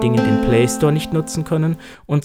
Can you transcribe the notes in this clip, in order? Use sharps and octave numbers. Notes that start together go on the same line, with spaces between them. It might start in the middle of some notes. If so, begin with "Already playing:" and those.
Already playing: A3
C4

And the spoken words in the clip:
Dingen den Play Store, nicht nutzen können und